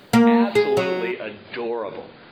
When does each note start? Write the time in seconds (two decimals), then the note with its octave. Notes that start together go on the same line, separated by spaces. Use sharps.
0.13 A#3
0.55 G#4
0.77 F#3